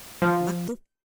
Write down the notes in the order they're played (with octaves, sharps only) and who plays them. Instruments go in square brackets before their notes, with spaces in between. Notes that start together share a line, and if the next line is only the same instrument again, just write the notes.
[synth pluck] F3